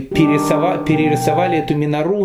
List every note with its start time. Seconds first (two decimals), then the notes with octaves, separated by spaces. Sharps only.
0.12 D#3 D4 G4
0.91 B2 F3 A#4 G5